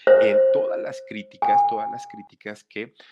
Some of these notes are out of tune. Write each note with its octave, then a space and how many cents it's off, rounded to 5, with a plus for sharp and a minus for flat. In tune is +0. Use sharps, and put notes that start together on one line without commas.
C5 +20
G#5 -30